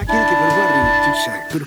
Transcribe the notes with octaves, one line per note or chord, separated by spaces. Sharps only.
D4 E4 A5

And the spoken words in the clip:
aquí dije, pero Juanri, ¿pero